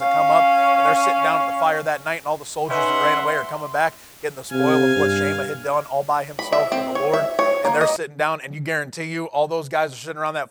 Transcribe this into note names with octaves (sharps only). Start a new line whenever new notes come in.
C#4 F5
C#4 D#4 B4 E5 F#5 C6
C3 F5 G#5
G2
B5
E5
C4
C#5
E5
C#5
A#3
D#5